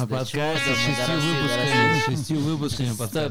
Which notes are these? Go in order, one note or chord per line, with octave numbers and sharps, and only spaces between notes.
C#4
A4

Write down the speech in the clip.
на до подкасте чего, с да, шестью выпусками. С шестью выпусками подкаста.